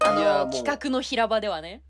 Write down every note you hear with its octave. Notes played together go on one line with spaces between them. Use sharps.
D#5 F5